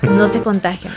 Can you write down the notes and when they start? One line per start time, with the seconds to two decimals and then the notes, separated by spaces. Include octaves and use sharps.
0.07 A2 G3 A#4
0.17 A4
0.25 G4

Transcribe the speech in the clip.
No se contagian.